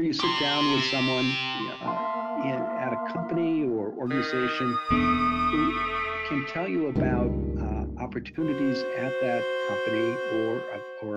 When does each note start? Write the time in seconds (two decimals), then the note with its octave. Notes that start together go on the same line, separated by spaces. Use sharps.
0.20 G4 C6
1.85 A#3 E5 A5 C6
4.10 D#3 D#6
4.90 E1 A3 B3 D4
6.96 C#2 G2 A#2 D#3
8.40 F#4 C5